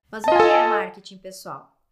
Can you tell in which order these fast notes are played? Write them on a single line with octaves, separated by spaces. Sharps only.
A5 D#5 F4 G#5 A4